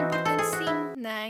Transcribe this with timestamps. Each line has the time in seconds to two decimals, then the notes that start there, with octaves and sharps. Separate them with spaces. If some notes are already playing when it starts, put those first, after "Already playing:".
Already playing: E3 C4 D#4 F#4
0.12 C5
0.25 A4
0.38 G#4
0.53 F#4
0.67 E4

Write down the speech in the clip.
importante sim, né?